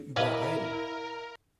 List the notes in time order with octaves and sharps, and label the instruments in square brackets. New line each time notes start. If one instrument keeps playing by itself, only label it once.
[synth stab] A#2 B4 D#5 [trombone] E4 [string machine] A#4 [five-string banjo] D5 F5 G#5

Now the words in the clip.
überein?